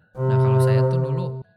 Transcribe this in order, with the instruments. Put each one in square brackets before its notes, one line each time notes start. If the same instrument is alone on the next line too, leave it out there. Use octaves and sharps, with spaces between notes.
[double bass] C3